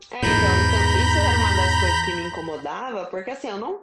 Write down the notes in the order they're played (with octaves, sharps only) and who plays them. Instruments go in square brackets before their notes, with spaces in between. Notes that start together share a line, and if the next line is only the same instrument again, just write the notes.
[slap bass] E2 G#2 [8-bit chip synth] A#5 B5 G6